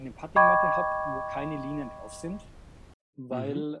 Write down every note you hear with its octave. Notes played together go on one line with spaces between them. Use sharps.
D#5 G5 B5 C#6 D6 G#6